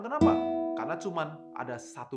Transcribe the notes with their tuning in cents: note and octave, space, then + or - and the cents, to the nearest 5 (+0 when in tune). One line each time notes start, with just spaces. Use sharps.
B3 +0 E4 +0